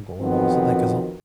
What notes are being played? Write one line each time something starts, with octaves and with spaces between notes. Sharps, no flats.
F2 D#3 F3 F#3 B3 C4